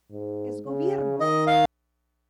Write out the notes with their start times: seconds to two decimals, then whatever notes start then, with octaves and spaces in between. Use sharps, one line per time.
0.11 G#2
0.66 C#3
1.19 D#3 D#5
1.47 F5